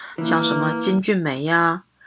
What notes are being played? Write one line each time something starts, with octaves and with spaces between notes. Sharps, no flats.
E3 A#3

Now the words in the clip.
像什么金骏眉呀、